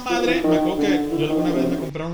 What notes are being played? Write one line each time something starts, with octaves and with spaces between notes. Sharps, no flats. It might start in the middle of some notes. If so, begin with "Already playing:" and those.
F3
F3
E3
D#3
D3
E3
D#3
D3
C3
F#2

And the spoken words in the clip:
madre, me acuerdo que yo alguna vez me compraron